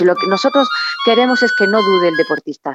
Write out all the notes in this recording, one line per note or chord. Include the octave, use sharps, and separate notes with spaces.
D6
D6
D#6
F6
C#6
F#6
C6
G#6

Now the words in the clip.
Y lo que nosotros queremos es que no dude el deportista.